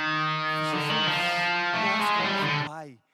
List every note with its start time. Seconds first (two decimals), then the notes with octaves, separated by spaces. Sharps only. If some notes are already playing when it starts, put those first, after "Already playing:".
Already playing: D#3
0.73 D3
0.89 D#3
1.06 F3
1.74 A3
2.00 G#3
2.20 F#3
2.25 G3
2.42 D3